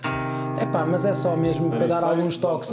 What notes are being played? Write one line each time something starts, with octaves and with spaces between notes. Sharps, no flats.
C3 D#3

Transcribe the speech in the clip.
Okay. É pá, mas é só mesmo para, para dar alguns toques.